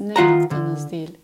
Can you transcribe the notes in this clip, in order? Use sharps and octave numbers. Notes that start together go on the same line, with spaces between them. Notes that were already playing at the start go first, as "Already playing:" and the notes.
D#3 F4 F#5 A#5
D3